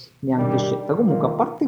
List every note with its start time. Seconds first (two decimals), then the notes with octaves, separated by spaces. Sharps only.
0.37 D#3 G3 D4 G4
1.06 D#3 A#3 F4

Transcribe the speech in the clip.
neanche scelta. Comunque, a parte